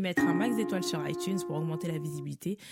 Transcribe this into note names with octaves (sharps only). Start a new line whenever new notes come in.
C#3 D4 F4 A#6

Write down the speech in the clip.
mettre un max d'étoiles sur iTunes pour augmenter la visibilité.